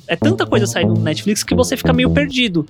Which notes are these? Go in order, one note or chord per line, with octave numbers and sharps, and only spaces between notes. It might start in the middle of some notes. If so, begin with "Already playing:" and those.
A2
A#2
G#2
A2
F2
E2
E2